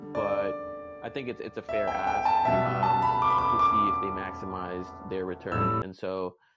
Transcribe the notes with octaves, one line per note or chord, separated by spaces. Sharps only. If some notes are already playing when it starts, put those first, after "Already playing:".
Already playing: D3 G3
D5
E5
G5
G5
A5
B2 G3 E5
A5
B5
D6
B5
D6
D6
A2 G3 E6